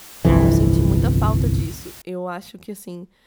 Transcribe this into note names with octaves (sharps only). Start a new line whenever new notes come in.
G1 C2 F2 E3